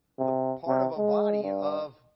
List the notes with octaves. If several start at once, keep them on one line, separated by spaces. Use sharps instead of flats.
C3
C3
G#3
G2